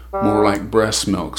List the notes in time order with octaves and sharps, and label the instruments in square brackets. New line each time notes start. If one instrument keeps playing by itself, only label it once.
[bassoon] G3